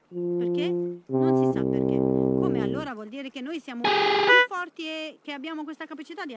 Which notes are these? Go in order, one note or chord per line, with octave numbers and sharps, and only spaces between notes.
F3
C3
C2
G4 G#4
B4